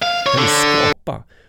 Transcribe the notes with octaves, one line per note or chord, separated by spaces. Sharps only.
F5
C#5
D3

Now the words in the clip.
kan du skapa